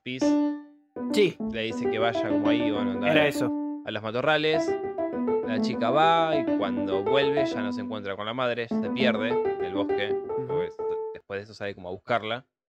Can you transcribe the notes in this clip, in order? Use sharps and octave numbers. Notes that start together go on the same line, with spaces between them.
D4
B3
D4
A3
B3
G4
G4
E4
D4
D4
D4
B3
B3
D4
D4
E4
G4
G4
E4
B3
A4
B3
A3
B3
E4
G4
E4
E4
D4
B3
D4
G4
A4
A4
E4
B3
A3
B3
A3
B3
A4
G4
G4
D4
G4
G4
G4
A4
A4
A4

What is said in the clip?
pis. Sí, Le dice que vaya como ahí, bueno, anda era eso. a los matorrales. La chica va y cuando vuelve ya no se encuentra con la madre, se pierde en el bosque. Después de eso sale como a buscarla.